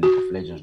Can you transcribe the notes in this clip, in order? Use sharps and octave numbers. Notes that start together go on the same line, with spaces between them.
F#4